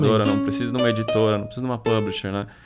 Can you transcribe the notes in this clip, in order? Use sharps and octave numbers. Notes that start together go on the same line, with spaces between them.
C#4
D5
D#5
A4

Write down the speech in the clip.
gravadora, não preciso de uma editora, não preciso de uma publisher, né?